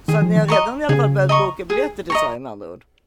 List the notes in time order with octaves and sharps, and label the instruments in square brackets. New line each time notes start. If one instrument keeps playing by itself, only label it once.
[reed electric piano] D#3 [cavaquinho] G#4
[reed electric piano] F3
D#3
[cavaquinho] D#5 A#5 C#6
[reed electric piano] C#3 [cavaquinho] G#4
[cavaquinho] D#5 A#5 C#6
G#4
D#5 A#5 C#6